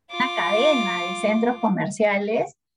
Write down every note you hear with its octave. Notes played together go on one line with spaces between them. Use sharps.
F4 D6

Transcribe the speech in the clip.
una cadena de centros comerciales